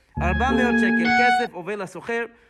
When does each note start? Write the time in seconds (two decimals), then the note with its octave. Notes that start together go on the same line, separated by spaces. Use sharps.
0.17 D2 G#5
0.49 A#3 G4 A4
1.06 F#5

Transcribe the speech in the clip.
Arba meot shekel kesef over la socher.